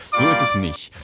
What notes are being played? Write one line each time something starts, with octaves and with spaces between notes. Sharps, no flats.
G3 A#3 F4 D5 D6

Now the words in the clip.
So ist es nicht.